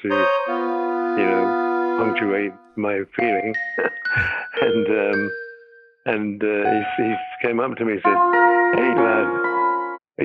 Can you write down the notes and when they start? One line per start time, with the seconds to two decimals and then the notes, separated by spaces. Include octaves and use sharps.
0.10 C5 C#5 A#5 D#6 G6
0.48 B3 F4
3.19 F5
3.54 A#6
4.05 F#6
4.57 A#4
5.13 G6
6.65 F#5
8.04 F4
8.33 A#4
8.98 C#4
9.44 B5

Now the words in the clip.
to, you know, punctuate my feeling, and um, and uh, he, he came up to me and said, "Hey lad, are